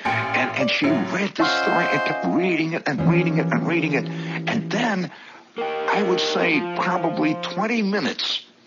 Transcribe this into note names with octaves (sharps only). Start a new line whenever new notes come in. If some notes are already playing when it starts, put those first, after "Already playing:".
A1 A#2 G5 G#5 C#7 D7
D5
A1 F#3 E4
C#4 F4 C5 D#5 E5 F#5
E3 F3 G3 A#3 C#4
A#3 G4
F3